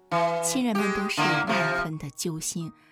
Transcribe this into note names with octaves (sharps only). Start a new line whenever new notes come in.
E3
G#3 G4
D3 A#3 E4
C3 F3